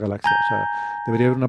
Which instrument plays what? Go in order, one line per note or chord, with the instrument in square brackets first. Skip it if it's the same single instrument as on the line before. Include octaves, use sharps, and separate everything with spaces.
[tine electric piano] G#5 A#5 G6